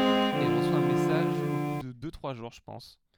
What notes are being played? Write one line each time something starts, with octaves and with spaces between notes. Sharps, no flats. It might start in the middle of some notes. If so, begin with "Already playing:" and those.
Already playing: G#3 C4
D3 F3
D3